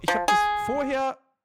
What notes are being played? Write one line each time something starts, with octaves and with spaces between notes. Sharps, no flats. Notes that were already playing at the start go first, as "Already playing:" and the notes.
F3
G#4